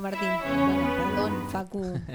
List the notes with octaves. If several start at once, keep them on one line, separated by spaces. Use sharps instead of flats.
E4 E5
E2 C#3 G#3 B3 C#4 C#5
B3 B4
G2 D#3 G#3 B3